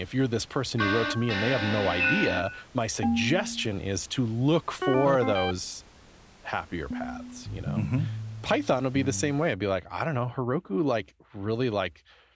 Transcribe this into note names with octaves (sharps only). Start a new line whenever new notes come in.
D4 D#4 C#6 G6
C4 D4
F#6 D#7 E7
A#3
F#4
D4
E3
C4
G5
B3
G#1
D3 G#3
A2
G2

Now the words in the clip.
If you're this person who wrote to me and they have no idea, my suggestion is to look for those happier paths, you know? Mm-hmm. Python would be the same way. I'd be like, I don't know, Heroku like really like